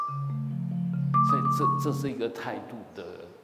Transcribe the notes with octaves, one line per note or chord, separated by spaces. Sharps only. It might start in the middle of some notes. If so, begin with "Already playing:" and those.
Already playing: D6
C#3
A3
F3
F3
C#3
A3 D6
D#6
C#3
D6
C#3 C#6
C#3